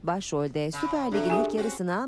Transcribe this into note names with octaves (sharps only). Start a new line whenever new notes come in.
C#3
C3 D4 F#4 A4
G4 G#4 G#5
C4 C#4 F#4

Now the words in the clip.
başrolde Süper Lig'in ilk yarısına